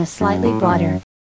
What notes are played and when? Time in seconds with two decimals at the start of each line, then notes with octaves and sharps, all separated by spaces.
0.21 F#2
0.45 A2
0.62 A2
0.70 F#2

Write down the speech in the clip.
a slightly broader